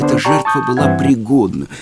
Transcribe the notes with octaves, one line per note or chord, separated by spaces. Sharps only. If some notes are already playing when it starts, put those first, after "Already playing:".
D3 B3 D4 C5
G4 D5 G5 A5 A#5 C#6
A5 C#6 D#6 G6
G2 E3 C4 E4 F#5 G#6